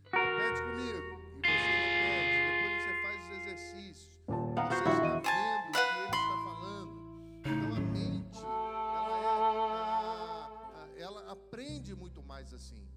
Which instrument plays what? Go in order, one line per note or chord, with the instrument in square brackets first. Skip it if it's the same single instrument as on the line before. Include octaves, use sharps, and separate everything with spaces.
[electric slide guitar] F#4 A#4
[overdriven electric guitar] F4 G#4
[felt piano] D#1 A#2 A5
[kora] B3 [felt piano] F5 F#5 A#5
[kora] F4 F#4 C5
[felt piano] A#1 G3 [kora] E4 F#4
[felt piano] E2 D#5 D#7
[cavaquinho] C5 G#5 A5
B4 F5 F#5 B5
B5 C6
[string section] A2 [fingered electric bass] C#3 [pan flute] D#4
[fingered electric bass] G1 D#2 C#4 [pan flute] F#3
[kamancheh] A3 A4